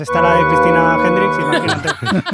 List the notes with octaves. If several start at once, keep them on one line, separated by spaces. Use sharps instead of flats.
D#2 B4 C#6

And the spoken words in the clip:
Está la de Cristina Hendricks, imagínate.